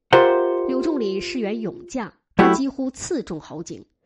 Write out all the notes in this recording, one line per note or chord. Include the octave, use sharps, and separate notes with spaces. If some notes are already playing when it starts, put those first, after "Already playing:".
F4 G4 A#4 C5 E5 F#5
F#3 A3 E4 F#4 G4